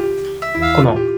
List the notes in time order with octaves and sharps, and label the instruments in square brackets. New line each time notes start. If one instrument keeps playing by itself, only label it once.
[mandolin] E5
[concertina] F5 E6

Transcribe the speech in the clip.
この、